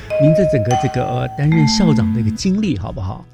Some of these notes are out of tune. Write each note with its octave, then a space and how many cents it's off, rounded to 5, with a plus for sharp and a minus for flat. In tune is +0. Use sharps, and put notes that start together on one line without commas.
D#5 +0
G5 -40
A3 -5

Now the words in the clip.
您在整个这个呃担任校长的一个经历，好不好？